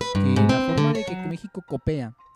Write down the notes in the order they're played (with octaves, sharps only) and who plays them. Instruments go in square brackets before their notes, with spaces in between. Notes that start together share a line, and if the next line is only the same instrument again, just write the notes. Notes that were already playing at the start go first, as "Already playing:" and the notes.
[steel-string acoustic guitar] B4
G2
G#2
C4
D3
C#5
F#3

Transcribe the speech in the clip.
que la forma de que, México copia